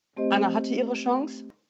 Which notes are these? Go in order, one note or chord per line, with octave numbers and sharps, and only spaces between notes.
A3 C4 G4 C5 D#5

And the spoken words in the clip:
Anna hatte ihre Chance.